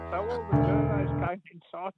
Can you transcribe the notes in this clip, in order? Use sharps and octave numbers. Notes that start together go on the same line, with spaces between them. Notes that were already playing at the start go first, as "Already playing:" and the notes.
Already playing: E2
E1 D2 D3